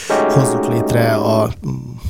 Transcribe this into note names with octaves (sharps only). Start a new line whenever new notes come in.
G#3 A3 C#4 D#4 F#4 G4